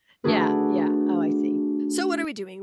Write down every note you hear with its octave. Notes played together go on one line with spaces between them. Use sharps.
A3 D4 F#4 G#4 B4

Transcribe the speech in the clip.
Yeah, yeah. Oh, I see. So, what are we doing?